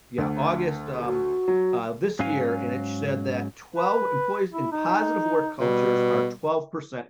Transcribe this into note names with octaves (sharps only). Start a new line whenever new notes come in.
D2
F#4
F#3
G#2 F#3 C#4 F5 G#5
B4
E4
D#4
B2 G3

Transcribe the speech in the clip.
Yeah august um uh, this year, and it said that 12 employees in positive work cultures are 12%